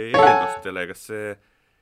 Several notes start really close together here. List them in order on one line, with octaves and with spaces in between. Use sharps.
C#5 A4 F#5 G#5